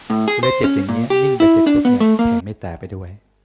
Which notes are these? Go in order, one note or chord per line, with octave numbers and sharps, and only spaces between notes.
A2
G#4
C5
C#4
A#2
G4
E4
D4
B3
A3
A#3